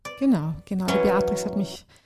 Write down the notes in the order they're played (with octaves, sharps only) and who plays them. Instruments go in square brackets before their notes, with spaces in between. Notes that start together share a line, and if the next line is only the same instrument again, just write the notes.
[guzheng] D5
E3 F#3 C#4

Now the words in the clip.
Genau, genau. Die Beatrix hat mich